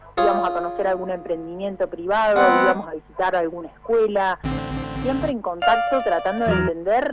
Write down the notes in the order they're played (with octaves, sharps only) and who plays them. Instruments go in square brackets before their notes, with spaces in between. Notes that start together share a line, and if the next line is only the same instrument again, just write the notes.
[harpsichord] F4 G#4 C#5
[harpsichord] G#3 [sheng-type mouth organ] B3 C4 F#5
[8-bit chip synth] A1 D3 C4
[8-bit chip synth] D5 [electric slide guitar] F5
[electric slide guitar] E2 F#3 A#4